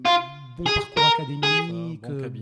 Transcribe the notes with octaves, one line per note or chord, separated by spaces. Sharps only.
F4
G#4
A#4
G#4